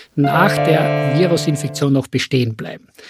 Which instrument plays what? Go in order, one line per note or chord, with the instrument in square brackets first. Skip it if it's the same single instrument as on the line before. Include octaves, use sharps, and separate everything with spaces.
[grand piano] F5
[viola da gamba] D3 [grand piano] C5 E5
[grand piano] D5 F5
C5 E5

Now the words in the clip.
nach der Virusinfektion noch bestehen bleiben.